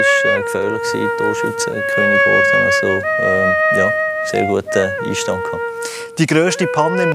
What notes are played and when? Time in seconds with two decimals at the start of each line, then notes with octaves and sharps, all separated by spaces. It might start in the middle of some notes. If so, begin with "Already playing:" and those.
Already playing: C#5
0.36 B4
0.42 A#4
1.73 C#5
3.03 D#5
4.34 F5
4.66 D#5
4.83 C#5
4.98 A#4
6.46 A#4
6.55 C#5
6.62 B4
6.78 A#4
6.95 B4